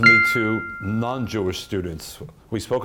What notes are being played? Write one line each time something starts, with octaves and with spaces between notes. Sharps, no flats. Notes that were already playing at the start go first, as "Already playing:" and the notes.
F6 C7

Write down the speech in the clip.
me to non Jewish students. We spoke